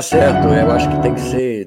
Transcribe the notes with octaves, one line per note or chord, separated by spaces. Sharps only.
G1 F#2 C#3 F#5
E5
F#5
F#1 E2 D3
E5
D2 D3 F#5
C#2 B2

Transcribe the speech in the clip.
certo. Eu acho que tem que ser,